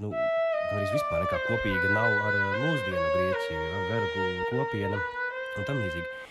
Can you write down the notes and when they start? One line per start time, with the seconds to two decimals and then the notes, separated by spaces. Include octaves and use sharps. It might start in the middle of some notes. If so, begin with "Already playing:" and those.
0.13 E5
0.53 D#5
0.93 D5
1.34 C5
1.74 B4
2.54 C5
2.94 C#5
3.33 A#4
4.54 A#4
4.94 B4
5.34 C5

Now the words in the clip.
Nu, Gan arī vispār nekā kopīga nav ar mūsdienu Grieķiju, vai vergu kopienu un tam līdzīgi.